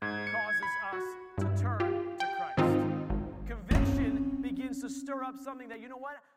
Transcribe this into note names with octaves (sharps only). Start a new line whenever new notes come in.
G#2 G#6
C#7
B5
F#4
G2 E4
F4 G4
G5
G#2 D#3 F3 C4 D#4 F4
G#1
C4 C#4